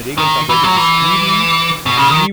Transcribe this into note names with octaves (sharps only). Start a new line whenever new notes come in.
D#3
E3
F#3
E3
B2
C#3
D#3